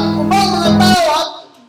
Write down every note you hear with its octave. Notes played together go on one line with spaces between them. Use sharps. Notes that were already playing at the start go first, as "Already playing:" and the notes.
Already playing: G#2 E3 G#3 E4 G#4
G#2 E3 G#3